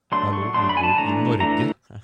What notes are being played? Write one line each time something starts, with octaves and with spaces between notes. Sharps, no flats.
F#3 A3 D4 C6
C#6
F#3 A3 D4 C6
B5
G#5
A5
E3 A3 D4 A#5
E3 A3 D4 A#5